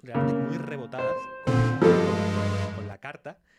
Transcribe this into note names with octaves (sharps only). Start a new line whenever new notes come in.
C#3 A#3
C5
A#2 D3 C4
G2 F3 G3 G#3 A4